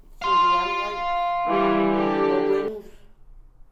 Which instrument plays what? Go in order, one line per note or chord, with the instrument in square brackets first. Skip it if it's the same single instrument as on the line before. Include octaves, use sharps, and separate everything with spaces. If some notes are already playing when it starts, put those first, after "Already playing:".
[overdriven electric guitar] F5 C6
[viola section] E3 G3
D3 G4